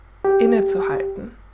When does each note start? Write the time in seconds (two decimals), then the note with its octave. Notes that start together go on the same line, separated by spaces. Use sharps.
0.25 G4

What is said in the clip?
innezuhalten,